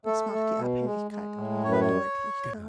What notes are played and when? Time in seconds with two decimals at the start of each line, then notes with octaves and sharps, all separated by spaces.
0.06 A3 A4
0.32 A3
0.58 B2
0.85 G#3
1.11 G#3
1.37 A2
1.64 F#2 C#5
1.72 B4
1.81 C#5